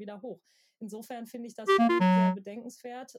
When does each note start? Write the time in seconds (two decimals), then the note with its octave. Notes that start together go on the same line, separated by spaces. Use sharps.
1.68 G4
1.79 A#3
1.89 F4
2.00 F#3